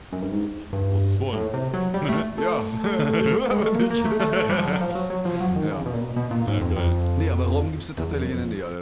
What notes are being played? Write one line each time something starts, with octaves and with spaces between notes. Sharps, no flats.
F#2
G2
G#2
G2
A2
C3
F#3
G3
A3
A3
G#3
A3
A#3
A#3
A3
A3
A3
G3
F3
F#3
F3
F#3
F#3
F3
F#3
D#3
C#3
B2
A#2
B2
B2
A#2
G#2
F2
F2
E2
F#2
F2